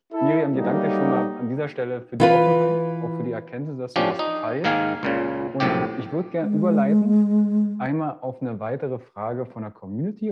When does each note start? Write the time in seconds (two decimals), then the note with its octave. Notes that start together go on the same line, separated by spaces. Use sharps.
0.12 E4 A4
0.55 F#3 G3 A3 A#3 D#4
2.20 E3 F4 B4
3.96 F3 C#4 D4 G4
4.19 D#4
4.64 G#2 D#3 A#3 F5 G#5
5.03 C#2 A#2 C#3
5.60 A#1 F#2 A2 C3 G4
6.41 G#3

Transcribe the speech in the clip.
Miriam, dir danke schon mal an dieser Stelle für die Offenheit, auch für die Erkenntnis, dass du das teilst. Und ich würde gerne überleiten einmal auf eine weitere Frage von der Community.